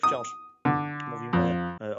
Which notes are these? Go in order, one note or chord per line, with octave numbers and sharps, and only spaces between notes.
D#6
D3
F2